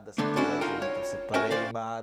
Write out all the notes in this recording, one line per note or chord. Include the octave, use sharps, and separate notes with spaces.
D3 A3 B3 D4
C#4 D4 E4 F#4 A4 D5
D#4 F4 A#4 F#5 G5
C#5
C#4 F#4 A#4 B4 E5 G5
C5 D5 F5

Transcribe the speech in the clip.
da se to leži u nekim separeima,